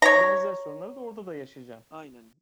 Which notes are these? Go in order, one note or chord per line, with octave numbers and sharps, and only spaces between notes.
C#5 A#5